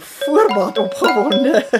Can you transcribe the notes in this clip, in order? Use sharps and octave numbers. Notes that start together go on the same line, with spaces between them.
C#5
F#5 B5 F6
C#5
F#5 B5 F6
C#5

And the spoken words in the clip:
voorbaat opgewonde.